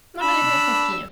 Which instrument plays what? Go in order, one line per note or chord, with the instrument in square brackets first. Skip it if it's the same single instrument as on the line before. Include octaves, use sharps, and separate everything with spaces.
[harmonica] D4 B5 [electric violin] E6